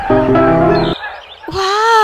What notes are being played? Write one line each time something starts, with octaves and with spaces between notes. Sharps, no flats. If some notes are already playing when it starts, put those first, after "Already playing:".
C3 D#4
C3
E4
E3
F4
G#3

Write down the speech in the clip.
哇，